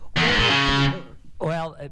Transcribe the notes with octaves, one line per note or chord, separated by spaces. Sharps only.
E2
G#2
A#2
C#3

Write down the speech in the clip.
over to her. Well,